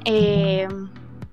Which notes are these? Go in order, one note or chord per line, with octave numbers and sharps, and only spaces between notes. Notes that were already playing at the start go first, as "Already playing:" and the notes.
F3
D3
E3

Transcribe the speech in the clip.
Eh,